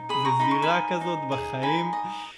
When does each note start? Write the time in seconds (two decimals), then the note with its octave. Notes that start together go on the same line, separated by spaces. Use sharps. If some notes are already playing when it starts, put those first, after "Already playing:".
Already playing: D#4
0.09 G#4 B5 D#6
0.25 A#5 C#6
0.40 D#4 B5
0.51 C#6
0.62 G#5 B5
0.71 D#5
1.01 D#4
1.32 G#4
1.62 D#4 G#5 B5
1.93 D#5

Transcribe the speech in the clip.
זה זירה כזאת בחיים,